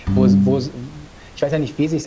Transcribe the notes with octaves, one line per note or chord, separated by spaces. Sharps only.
G2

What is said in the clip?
wo, wo, ich weiß ja nicht, wie sie es